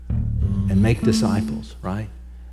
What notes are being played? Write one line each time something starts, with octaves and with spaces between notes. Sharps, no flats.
D1
D1 G2
A3